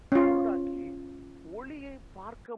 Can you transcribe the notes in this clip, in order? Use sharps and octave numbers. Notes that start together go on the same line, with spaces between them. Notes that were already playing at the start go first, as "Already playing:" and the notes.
C#4 F4